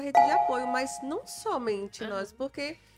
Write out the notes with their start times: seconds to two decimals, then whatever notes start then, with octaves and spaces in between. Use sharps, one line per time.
0.15 F5 G#5